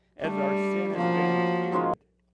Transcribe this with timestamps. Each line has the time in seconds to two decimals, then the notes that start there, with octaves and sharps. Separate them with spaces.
0.24 G3 A3 D4 G4
0.98 F3 A#3 C#4 F#4
1.72 D#3 G#3 C#4 F4